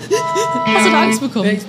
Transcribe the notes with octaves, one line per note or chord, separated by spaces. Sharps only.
E5 B5
A3